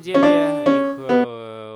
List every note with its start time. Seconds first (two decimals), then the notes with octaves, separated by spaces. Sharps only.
0.14 C#4
0.23 D4
0.66 C#4
1.09 B3